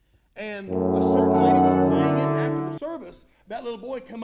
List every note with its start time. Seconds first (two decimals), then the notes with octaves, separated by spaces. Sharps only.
0.70 F#2 A2
1.33 D#3 A4 F#5
1.87 D3 E4